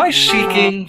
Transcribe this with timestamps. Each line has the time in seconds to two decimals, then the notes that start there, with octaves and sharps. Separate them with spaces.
0.10 C#3
0.28 A#2 G4 A4
0.46 F#3
0.54 F4 G4